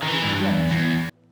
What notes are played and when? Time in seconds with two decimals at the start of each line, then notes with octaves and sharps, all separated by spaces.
0.02 D#3
0.08 E3
0.23 G#2
0.28 G2
0.50 E2
0.72 E2